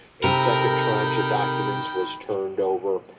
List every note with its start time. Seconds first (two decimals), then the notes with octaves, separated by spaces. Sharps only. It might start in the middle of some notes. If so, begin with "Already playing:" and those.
0.24 C3 D#3 A4 A#4 G5 B5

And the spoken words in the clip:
A second tranche of documents was turned over